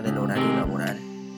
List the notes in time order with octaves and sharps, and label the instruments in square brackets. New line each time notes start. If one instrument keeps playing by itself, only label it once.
[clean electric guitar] C#2
C3 D#3 G#3 C4
C#2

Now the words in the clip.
del horario laboral.